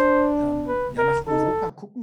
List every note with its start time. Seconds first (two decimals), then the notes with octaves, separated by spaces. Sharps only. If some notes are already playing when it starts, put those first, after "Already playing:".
Already playing: D4 C5
0.68 B4
0.98 A#4
1.28 D#4 A4